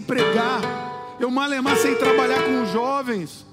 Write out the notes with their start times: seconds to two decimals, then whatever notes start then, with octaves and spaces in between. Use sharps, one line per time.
0.18 G3 A3 G#4 D5
0.63 B3
1.66 A#3 F#4 A4 A#4
2.04 E4 G4 A4
2.36 E4 F#4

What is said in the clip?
pregar. Eu malemar sei trabalhar com os jovens.